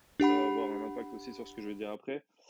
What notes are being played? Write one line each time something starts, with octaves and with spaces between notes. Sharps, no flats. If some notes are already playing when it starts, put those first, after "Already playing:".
D4 G4 F#5 B5